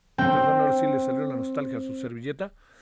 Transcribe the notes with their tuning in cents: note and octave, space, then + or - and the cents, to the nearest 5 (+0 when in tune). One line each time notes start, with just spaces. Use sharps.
C4 +15 G5 +0